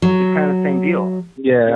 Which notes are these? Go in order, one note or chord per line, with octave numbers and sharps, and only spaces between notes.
F#3